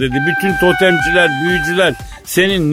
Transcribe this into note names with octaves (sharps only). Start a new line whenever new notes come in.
G5
G5
F#5
G5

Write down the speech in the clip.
dedi. Bütün totemciler, büyücüler senin